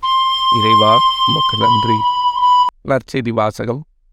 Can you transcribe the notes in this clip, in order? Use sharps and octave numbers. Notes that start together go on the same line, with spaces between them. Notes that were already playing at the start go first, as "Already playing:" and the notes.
C6
B5
B5
C6
B5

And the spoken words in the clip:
இறைவா உமக்கு நன்றி. நற்செய்தி வாசகம்.